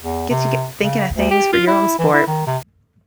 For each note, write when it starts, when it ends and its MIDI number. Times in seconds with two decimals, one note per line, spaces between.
0.03 0.30 40
0.30 0.66 48
0.83 1.07 49
1.16 1.30 38
1.31 1.49 67
1.53 1.65 65
1.67 1.98 64
1.99 2.11 52
2.13 2.26 64
2.28 2.47 51
2.47 2.57 48